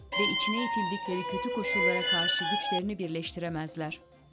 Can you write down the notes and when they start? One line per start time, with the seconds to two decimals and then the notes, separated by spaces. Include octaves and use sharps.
0.12 C6
0.58 A#5
1.08 B4
1.61 B4 C7
2.01 F#6 A6
2.41 G#5